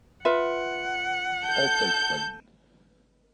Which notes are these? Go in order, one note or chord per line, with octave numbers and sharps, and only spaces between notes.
F4 B4 E5 F#5
A4 G6